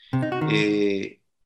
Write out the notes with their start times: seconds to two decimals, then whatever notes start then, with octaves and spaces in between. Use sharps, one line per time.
0.13 C3
0.22 D#4
0.32 F#4
0.41 D#3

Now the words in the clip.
Eh,